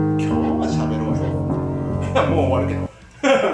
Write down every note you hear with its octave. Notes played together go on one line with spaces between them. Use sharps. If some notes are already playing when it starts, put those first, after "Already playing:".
Already playing: G#2 D#3
D#2
D#3
F#1
F#2
F#1
F#2